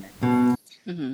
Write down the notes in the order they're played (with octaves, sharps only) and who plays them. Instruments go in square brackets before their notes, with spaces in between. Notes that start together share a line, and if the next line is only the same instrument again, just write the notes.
[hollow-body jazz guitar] B2